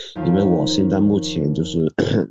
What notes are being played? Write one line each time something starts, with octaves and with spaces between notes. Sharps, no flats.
D#2 F3 F5